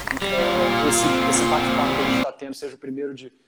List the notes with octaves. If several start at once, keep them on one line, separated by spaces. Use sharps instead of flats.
G3
F4
A#2
F4
F4
C4
A#2
F4
C4
A#2
G3
C4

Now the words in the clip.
é, é, esse, esse bate-papo que a gente está tendo seja o primeiro de,